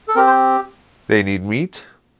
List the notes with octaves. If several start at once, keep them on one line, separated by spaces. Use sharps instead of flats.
A4
C4 G4 A#4
C5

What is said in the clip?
They need meat.